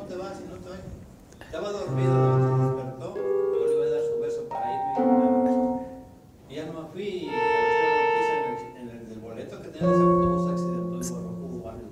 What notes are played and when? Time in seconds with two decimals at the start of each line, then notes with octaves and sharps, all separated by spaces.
1.90 C3
3.16 G4 G#4 B4
3.53 A#4
4.51 G5 A#5
4.95 B3 C4 A4 C5 F#5 A#5
7.26 A4 A#4
9.81 F3 C#5